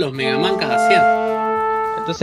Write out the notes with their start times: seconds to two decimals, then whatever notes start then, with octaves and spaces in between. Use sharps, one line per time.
0.22 A3 G4
0.70 F5
1.26 A4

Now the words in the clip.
los Mega Man cada 100. Entonces